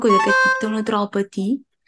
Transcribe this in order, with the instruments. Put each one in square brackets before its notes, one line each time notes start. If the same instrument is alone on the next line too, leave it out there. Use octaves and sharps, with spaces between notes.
[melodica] C#6
A5
C5